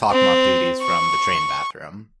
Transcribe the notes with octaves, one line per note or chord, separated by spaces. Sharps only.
C4
C#6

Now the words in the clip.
Hawkmoth duties from the train bathroom.